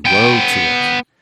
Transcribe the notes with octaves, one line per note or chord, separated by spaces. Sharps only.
B3 G5